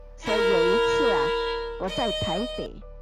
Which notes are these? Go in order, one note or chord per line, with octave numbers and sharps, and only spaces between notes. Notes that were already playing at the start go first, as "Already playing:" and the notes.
E4 A#4
D#5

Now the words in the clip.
所以有一次啊，我在台北，